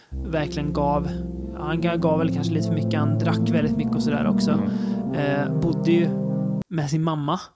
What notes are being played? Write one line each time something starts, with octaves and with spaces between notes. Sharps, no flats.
C2
F3
C2
C2
C2
C2
C2
F3
A2
C4
C4
E3
A3
A2
A2
A3
A#3
C2
B2
B2
G3
G3
B2
G3
C3
C3
D#3
C3
G3
C3
C3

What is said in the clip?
verkligen gav, han gav väl kanske lite för mycket, han drack väldigt mycket och sådär också. Mm. Eh, bodde ju med sin mamma.